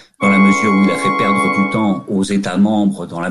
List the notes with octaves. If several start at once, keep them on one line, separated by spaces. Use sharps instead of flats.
E2 D3 C#4 C6 C#6